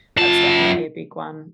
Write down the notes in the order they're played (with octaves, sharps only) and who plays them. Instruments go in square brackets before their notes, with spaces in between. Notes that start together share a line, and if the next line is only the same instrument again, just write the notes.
[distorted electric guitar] F#2 A5 [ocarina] F4